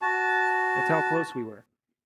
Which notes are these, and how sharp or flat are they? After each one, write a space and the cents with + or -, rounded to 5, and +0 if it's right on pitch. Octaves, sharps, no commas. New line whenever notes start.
F#4 +0 A5 -15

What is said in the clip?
That's how close we were.